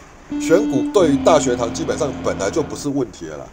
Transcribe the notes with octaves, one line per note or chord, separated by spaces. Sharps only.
D4
E1 C4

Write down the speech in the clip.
选股对于大学堂基本上本来就不是问题了。